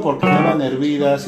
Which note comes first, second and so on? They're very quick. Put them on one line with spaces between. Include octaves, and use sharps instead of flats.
F#3 F#4 D3 G#3 G4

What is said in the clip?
porque estaban hervidas